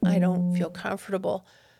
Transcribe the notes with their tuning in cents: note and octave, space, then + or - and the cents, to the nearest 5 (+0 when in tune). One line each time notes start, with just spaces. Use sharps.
F3 +30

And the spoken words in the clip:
I don't feel comfortable.